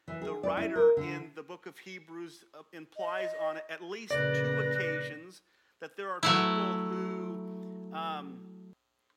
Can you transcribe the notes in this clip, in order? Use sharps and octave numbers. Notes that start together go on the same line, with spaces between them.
E3
G#4
D5
E4
A#4
D3
D#5
A#1 C#3 B4 D5 A#6
F#3 A3 E4